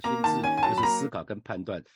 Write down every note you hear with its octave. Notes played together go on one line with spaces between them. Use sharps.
A#3 A#5
D#3 A5
C#4 G#5
G#5
F#3 A5
B5
A#3 A#5